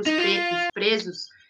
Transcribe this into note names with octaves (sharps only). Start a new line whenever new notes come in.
D#4
F4